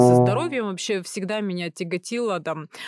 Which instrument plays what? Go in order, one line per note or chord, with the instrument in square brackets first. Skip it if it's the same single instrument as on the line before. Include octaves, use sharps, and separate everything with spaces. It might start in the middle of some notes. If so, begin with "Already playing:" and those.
Already playing: [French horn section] B2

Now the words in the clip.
со здоровьем. Вообще всегда меня тяготило там